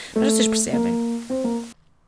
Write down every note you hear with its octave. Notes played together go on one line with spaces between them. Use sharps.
A3
A#3
C4
A#3